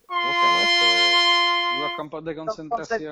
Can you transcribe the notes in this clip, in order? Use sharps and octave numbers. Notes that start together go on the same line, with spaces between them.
F4 C6